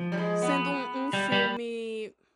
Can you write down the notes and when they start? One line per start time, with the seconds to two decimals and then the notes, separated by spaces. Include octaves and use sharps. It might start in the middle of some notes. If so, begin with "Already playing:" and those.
Already playing: F3
0.12 G3
0.17 G#3
0.42 B3
1.13 G3
1.32 G3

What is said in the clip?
sendo um, um filme